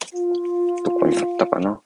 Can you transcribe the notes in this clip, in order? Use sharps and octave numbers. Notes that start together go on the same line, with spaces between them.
F4